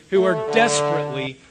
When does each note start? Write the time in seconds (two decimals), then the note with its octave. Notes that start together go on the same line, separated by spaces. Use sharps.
0.17 A3
0.48 D3